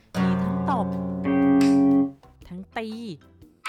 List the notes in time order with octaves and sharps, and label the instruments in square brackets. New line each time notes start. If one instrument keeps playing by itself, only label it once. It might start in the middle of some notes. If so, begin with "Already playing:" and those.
[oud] F#2 C3
[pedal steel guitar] C#3 G4